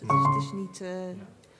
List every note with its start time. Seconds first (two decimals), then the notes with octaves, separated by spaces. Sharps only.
0.10 C#3 C#6
0.25 C#3 C6